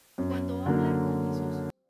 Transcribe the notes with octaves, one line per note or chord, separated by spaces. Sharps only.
F#2
D3 F#3 A#3